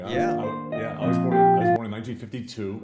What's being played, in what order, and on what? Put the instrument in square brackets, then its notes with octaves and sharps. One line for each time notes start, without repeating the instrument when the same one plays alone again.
[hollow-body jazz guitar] D#2 D#3 A#3 D4 F4
C5
D#5
A#2 F3 C4 D#5
G4
F4